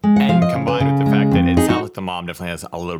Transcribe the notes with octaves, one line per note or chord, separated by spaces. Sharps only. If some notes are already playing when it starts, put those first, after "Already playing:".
G#3
F#5
F3 F5
D#5
C#3
B4
C#3
G#3
F2
D#4 G#4
F#4